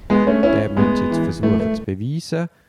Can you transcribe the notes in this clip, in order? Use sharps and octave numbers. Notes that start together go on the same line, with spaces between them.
B2 G#3 B3
A3 C#4
C#4 E4
A2 G#3 B3
E3
A2 A3
A3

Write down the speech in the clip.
der müssen sie jetzt versuchen zu beweisen